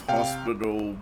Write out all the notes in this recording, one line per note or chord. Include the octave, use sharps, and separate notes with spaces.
C3 F5 G5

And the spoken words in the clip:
hospital